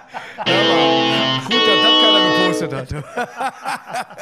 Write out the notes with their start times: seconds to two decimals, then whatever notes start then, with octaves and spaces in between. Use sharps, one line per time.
0.47 C3 E3 A3 C4
1.52 B3 D#4 F#4 A4